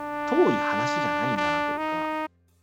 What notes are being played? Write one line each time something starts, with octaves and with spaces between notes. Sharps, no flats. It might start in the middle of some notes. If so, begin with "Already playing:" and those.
Already playing: D4
D4
D#4